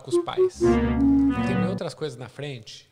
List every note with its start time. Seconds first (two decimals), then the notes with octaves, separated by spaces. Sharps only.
0.12 F4
0.37 F#4
0.59 C#2 B2 A#3 F4
0.96 C#4
1.32 A#2 F#3 B3